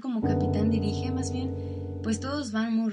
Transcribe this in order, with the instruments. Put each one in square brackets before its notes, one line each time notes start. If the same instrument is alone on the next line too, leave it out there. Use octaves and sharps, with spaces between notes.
[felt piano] F#1 D3 B3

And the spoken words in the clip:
como capitán dirige más bien, pues todos van muy